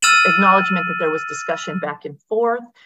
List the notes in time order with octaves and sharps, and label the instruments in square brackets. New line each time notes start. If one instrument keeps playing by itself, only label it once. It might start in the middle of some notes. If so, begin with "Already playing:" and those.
[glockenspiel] E6 F6 A6 D#7 E7 F#7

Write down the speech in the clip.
acknowledgement that there was discussion back and forth.